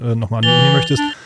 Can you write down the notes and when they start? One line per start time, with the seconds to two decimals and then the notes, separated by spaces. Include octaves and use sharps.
0.43 E3 A6 F7 G7
0.97 D4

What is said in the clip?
äh, nochmal an die Uni Uni möchtest,